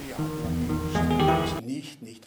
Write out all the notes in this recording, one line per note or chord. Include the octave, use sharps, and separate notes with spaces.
D#3
E2
D#3
E2 G#3 G#4
G#4
D#3 G4
E3 E4